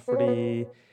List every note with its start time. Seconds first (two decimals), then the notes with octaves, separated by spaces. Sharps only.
0.08 B3
0.17 C#4
0.27 B3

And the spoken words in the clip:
Fordi